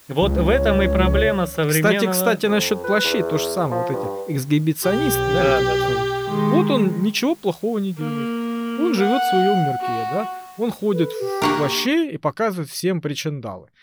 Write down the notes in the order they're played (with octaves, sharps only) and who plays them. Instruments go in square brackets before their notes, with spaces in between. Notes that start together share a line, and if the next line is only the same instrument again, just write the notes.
[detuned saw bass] C#2
[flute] C#5
[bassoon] F2
B4
E2
F3
G2
[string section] B1 [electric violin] G4
[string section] D#3 G#3
[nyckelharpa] A#3
F#5
F#4
[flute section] A4 B4
G4
[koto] A#3 F#4 A#4